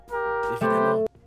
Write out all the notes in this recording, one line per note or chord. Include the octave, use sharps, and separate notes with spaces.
G4 A#4
A3 G4 B4 C5